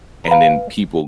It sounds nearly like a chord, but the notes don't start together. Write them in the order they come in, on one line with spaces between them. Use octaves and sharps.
A#5 B4 F5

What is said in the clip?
and then people